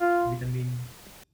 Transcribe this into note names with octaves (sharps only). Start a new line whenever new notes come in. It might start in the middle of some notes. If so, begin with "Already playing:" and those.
Already playing: F4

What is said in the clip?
vitamin.